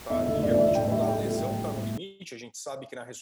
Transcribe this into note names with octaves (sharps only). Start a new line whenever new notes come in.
E2 E5
D3 A3 E5
E2 D5
D3 A3 E5
A2 G5
G3 E5
A2 G5
G3 A4
A2
G3
A2